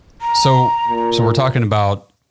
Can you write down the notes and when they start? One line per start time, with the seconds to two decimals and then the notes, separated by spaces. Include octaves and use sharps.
0.21 A#5
0.88 A#2